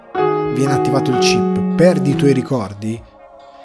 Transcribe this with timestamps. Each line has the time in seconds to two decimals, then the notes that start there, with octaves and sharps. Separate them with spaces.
0.15 F#4
0.18 D#3 G#4
0.66 F#4
1.13 F#3 F#4
2.08 E3